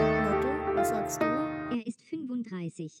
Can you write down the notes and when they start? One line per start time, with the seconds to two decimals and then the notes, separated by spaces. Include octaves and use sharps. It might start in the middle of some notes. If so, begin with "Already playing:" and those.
Already playing: D#2 D#3 A3 D#4 A4
0.32 G4
0.67 G4
0.77 F4
1.21 D#4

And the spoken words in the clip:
Lotte, was sagst du? Er ist 35.